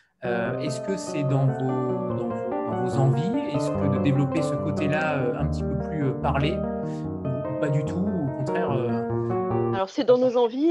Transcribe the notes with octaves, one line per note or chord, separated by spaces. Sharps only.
F#3 F#5
C3 D#5
A3 D#5
D4
F#3 D#5
C3
A3 F#5
D4 D5
F#3 D5
A#2 C5
A#3 C5
D4 G4
F#3 F#5
A#2
A#3
D4
D3 D#5
C5
G2
D5
F#3 C5
C4
C5
D3 D5
G2
F#3 D#5
C4
D3
D#2
G3
A#3
D3
D#2
G3 D#5
A#3
D#3
F#2
A3 D#5
D#4 C5
D#3
F#2
A3
D#4
F#3 A#4
A#2
A#3
A#2
F#3 F#4
A#2 G4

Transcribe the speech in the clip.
Euh, est-ce que c'est dans vos, dans, vos, dans vos envies? Est-ce que de développer ce côté-là euh, un petit peu plus euh, parlé ou, pas du tout ou au contraire Alors c'est dans nos envies.